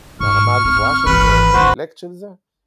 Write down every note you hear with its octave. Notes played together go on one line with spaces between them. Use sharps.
G#2 C#6 F6
C4
G#1 E3 B4
D#3 D4 F#4 C5